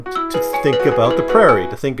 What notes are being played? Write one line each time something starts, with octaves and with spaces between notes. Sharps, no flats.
F#4
E4 E6
G#4 B4
C#5 G#5
G#4
B4
F#4
G#4 B4
E4
B4
E4
F#4 B4
G#5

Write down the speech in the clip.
t- to think about the prairie, to think